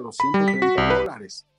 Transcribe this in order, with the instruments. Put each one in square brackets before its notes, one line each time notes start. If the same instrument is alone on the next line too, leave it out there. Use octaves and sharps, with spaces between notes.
[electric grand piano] B5
G3
B6
F#4
C2
B4